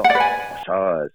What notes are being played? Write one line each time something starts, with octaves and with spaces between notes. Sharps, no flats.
F#5
D5
B4
G#5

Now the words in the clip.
om. Og så,